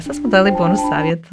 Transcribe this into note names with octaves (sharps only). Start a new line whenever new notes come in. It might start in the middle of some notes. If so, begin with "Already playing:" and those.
D4
F4
C5 G5
A5
D4 G5
A5
D4 B5